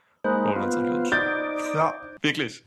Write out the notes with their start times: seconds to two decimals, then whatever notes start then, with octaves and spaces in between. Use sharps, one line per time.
0.24 G#3 A#3 D#4 C5 B5 F#6
0.56 B3 F4
1.12 D#4 D5 G6 A6